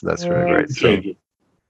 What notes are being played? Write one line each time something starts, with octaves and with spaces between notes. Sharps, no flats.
F3